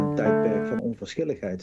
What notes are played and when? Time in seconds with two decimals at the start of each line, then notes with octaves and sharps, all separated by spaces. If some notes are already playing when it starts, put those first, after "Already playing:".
Already playing: D3
0.26 A3